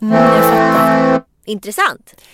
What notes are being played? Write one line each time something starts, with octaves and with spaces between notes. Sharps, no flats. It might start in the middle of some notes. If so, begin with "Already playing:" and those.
E3 A3 C4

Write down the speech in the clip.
Mm, jag fattar. Intressant.